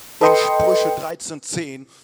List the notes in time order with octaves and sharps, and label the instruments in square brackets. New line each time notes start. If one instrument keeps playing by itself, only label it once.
[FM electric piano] A4 B4 D#5 G5 C6 C#7